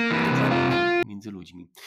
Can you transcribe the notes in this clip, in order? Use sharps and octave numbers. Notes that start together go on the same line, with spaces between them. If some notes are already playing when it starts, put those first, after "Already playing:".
Already playing: A#3
E3
C3
F4
F4